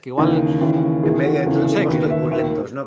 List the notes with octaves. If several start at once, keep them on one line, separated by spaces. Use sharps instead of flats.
D#2 C#3 E3 D#4
D#2 C#3 E3
E2 D#3 G#4
F#4
E2 C#3 E3 A4
D#2 D#3 B4
E5
D#2 D#3 E5